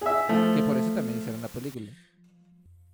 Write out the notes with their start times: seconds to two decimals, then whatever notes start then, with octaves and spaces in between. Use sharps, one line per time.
0.01 G#4 E5
0.29 F3 A3